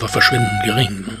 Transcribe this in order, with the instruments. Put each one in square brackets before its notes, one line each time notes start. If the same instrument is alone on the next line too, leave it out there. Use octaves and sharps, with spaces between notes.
[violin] F#5